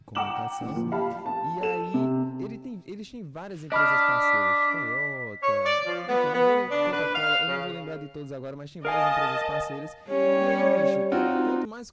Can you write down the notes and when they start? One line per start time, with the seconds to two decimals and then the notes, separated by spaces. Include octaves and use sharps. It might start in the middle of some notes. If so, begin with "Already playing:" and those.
0.15 F#5 G5 A#5 D6 E7 F#7
0.61 A1
0.74 A#2 F3
0.92 G4 F5 A5 B5
1.26 A5
1.61 A4 E7
1.94 C3
3.72 D4 D#5 B5 F6 B6
5.42 C#5
5.66 D5
5.86 F3
6.08 B3
6.34 B3
6.71 D4
6.92 B4
7.15 F5
7.47 C#3
8.85 A#4 D#5 F5 G#5 A5
10.08 G3 C#4 C#5
11.12 C4 D#4 F4 F#4